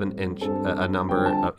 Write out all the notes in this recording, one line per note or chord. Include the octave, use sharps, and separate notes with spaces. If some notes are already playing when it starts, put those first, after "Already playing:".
Already playing: A2 G3 C4
G2 G3 C4 A4
F2 D3 G3 C4 G5
A5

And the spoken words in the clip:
an inch, a, number, of,